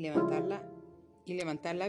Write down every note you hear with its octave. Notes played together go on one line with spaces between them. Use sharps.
C#3 F3 G3 G#3 E4 F4